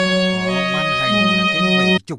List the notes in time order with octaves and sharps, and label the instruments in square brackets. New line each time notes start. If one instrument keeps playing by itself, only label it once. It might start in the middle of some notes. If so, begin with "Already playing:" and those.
Already playing: [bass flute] F#3 [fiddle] C#5
[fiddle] D#5
[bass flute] G#3
F#3
F#3